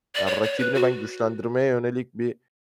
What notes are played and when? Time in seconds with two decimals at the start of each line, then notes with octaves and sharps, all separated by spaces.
0.15 D5
0.26 C#5
0.43 C#5
0.59 B4
0.74 F#4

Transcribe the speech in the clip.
yani rakibini ben güçlendirmeye yönelik bir